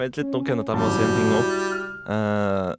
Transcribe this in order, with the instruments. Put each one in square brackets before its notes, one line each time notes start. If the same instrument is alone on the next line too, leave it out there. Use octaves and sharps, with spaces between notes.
[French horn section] C#4
[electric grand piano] G#1 F#2 A5 [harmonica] G3 [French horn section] E4 F#4
[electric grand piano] F6